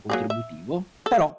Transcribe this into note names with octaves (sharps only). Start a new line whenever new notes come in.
F#3 A#3 G#4
E5
A4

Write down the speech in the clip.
contributivo, però